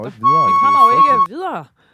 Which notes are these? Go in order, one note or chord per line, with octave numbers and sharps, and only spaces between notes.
C#6